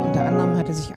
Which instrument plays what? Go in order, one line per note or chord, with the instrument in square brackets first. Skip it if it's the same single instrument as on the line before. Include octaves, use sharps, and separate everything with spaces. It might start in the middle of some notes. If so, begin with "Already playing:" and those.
Already playing: [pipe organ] B2 F#3 C#4 [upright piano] F#5 G#5
[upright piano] F5
G#4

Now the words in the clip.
unter anderem hatte sich